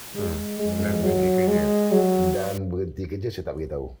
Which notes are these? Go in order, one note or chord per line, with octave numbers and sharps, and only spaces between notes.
G#3
G#3
F#3
G#3
F#3